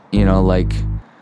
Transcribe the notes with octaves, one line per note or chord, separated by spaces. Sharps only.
G#1